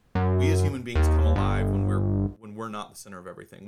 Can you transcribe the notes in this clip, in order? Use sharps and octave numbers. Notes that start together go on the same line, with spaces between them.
F#2
D#2
G1